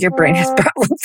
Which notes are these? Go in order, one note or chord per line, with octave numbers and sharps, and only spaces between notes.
C4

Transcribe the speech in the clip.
your brain has problems.